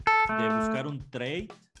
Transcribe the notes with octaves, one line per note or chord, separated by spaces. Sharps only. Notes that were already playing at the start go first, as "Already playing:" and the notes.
A4
A3